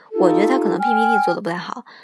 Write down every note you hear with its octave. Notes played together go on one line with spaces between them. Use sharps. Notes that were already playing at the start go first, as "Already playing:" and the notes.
D#4 F4 G4 A4
G5 G#5 F6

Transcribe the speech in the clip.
我觉得他可能 PPT 做的不太好。